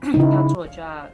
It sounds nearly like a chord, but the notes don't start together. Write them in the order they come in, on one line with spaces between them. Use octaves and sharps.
D#4 C#3 E4